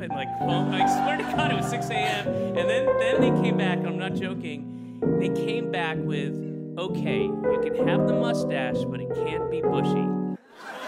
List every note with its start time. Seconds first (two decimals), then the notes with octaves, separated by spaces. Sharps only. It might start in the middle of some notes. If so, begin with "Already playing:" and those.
Already playing: A#2 F3 G#3
0.10 G5
0.41 D3 G3 B3 F#5
0.80 G5
0.87 F#5
1.24 F#5
1.33 C3 D#3 G3 A#3 F5
1.55 F#5
1.64 F5
1.95 F#5
2.26 A#2 G3 A#3 C#5
2.56 C5
2.87 C5
3.13 A#4
3.18 D#3 F#3 A#3 B4
4.10 A#2 F3 G#3 B3
5.02 C#3 E3 G3 A#3 A#4
5.94 D#3 G3 B3
6.86 D3 F3 A3 A4
7.07 G4
7.18 G#4
7.44 B4
7.48 A#4
7.79 D#3 G3 B3 C5
7.99 D#5
8.10 D5
8.40 C5
8.71 C3 F3 A#3 B4
9.10 A#4
9.17 A4
9.31 A4
9.40 A#4
9.63 D3 F#3 B3 G#4